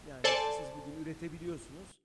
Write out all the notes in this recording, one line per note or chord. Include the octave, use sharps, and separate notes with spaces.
A4 C5 D5 G#5 A5